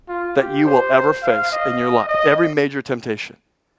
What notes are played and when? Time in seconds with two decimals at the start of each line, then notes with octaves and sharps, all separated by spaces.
0.08 F4
0.37 G4
0.66 C5
1.23 F5
1.52 D#5
2.09 D#5